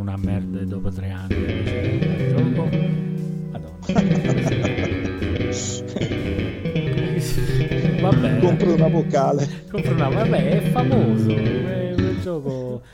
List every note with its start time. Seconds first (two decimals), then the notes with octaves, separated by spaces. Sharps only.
0.24 F#2
1.30 E2 G2
1.48 F#2 A2
1.66 G2 B2
1.83 A2 C3
2.01 D#3 F#3
2.19 C3 E3
2.37 B2 D#3
2.55 D#3 F#3
2.66 E3
2.73 D#3 F#3
3.89 F#3
3.97 E3 G3
4.10 D#3 F#3
4.24 C3 E3
4.37 B2 D#3
4.51 A2 C3
4.64 G2 B2
4.77 F#2 A2
4.91 F#2
5.04 F#2
5.21 E2 G2
5.35 A2
5.39 G2 B2
6.00 A2
6.11 G2 B2
6.24 E2 G2
6.38 F#2 A2
6.65 E3
6.75 D#3
6.87 C3
6.97 B2 D#3
7.38 B2
7.49 C3
7.60 D#3
7.71 C3 E3
7.84 D#3 F#3
7.98 C3 E3
8.12 B2 D#3
8.25 B2 D#3
8.42 D#3 F#3
8.60 E3 G3
8.78 D#3 F#3
9.78 D#3
9.85 C3 E3
9.98 C3 E3
10.12 B2 D#3
10.20 E3
10.24 D#3 F#3
10.38 E3 G3
10.51 D#3 F#3
10.65 D#3 F#3
10.78 C3 E3
10.91 A2 C3
11.29 D#3
11.37 C3
11.45 G2 B2
11.98 F#2 A2